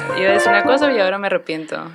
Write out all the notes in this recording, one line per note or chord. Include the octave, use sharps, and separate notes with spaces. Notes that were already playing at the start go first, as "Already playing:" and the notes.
Already playing: A#4
C5
F4
D5
A#4 F5
D4
C5